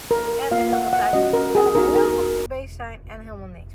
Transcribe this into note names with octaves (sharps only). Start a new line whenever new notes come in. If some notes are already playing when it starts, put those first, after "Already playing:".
A#4
A#3 F4 F5
F#5
F#5
G#3 C#4 F#4 D#5
A#4
G#4
B3 D#4 F#4 A#4
A#4